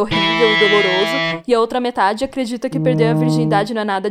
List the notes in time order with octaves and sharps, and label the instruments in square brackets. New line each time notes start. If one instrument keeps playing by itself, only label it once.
[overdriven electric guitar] E3 E4
[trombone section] D#3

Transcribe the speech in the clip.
horrível e doloroso, e a outra metade acredita que perder a virgindade não é nada